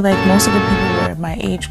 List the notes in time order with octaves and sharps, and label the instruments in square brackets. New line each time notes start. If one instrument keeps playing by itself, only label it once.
[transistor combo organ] F#2 A#2 A3 C#4 A4 E6